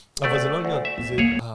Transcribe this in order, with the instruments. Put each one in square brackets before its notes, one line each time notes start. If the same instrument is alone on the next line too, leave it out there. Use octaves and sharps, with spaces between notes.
[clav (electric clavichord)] D2 A3 D5
D2
E5
[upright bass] B3
[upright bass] A#3 [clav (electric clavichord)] G#4 C#5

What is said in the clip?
אבל זה לא העניין. זה